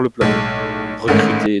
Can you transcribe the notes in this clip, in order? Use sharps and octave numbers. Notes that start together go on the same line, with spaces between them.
B1 A2 G#3
A1 G#2 D#3 A3 C#4